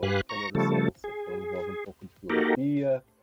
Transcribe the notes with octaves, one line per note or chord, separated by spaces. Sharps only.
G2 G4 B4 F5 G#5 F#6
A#5 C#6
C#3 F3 G3 A3 A4
G#4
A#3 D#4 F#4 G4 A4 A#4